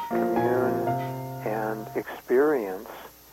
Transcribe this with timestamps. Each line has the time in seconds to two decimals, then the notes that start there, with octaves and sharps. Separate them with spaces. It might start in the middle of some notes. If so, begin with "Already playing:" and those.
Already playing: A#5
0.11 F3 A#3
0.36 A#2 G#5
0.61 F3 A#3
0.86 C3 F5